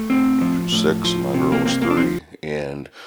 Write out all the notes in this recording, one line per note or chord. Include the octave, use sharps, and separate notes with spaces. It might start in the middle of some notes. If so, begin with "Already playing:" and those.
Already playing: A3
A2 C4
F3
A2
F3
C3
A#3
A#3 C4
A#3
D4
F3 C4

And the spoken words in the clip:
six, my girl was three, and